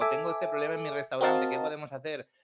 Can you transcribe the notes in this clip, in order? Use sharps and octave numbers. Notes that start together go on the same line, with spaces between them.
A4 E5 G#5 D6
C4 F#4 A#4 D#5 F5 A5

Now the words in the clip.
O tengo este problema en mi restaurante, ¿qué podemos hacer?